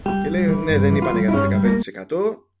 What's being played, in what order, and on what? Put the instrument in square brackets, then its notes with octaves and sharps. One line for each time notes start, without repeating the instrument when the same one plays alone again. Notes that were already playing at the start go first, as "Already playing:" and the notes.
[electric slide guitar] G3 G4
G3
E3
G2
E3
F4
G3
E4
G2 C#4
G3
A#3